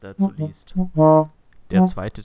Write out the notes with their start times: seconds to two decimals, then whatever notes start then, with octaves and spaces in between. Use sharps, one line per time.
0.18 G3
0.37 D#3
0.75 F#3
0.95 D#3
1.72 F#3